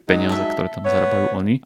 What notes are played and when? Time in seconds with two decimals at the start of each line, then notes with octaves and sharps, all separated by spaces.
0.09 F#3 G#3 D#4
0.29 A4 E5
0.85 B3 C#5